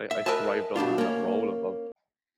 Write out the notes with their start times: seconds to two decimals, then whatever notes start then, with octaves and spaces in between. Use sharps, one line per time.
0.11 E5
0.26 A#4 B4 D#5 E5 G#5 A5
0.76 B2 G3 D4 F4
0.98 A#3 C#4